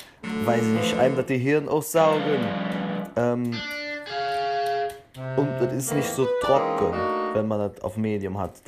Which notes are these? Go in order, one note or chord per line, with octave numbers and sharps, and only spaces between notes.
D3 F#3 A3
E3 F3 B3
G2 F3 B4 F5
D4
G#4 F5
C3
F2 A2 D#3 E3 A3 A#3
B4
D5
E3 G#3 A#3 C4 C#4 D#4
A3 A#3 D4 D#4 F#4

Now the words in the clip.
weiß ich nicht, einem das Hirn aussaugen. Ähm, und das ist nicht so trocken, wenn man das auf Medium hat.